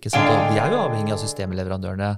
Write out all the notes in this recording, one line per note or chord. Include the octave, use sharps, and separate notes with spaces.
D3 G#3 F5 G5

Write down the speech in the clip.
ikke sant? Og vi er jo avhengig av systemleverandørene,